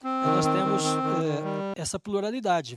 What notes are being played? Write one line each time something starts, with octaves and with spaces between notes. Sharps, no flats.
C4
D#3
C4
D#3
C4
D#3
D#3
G3